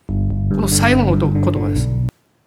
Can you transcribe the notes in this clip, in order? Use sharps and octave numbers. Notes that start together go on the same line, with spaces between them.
G1
G1
G2
D3
G1
G2
D3
D3
B1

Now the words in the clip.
この最後の言葉です。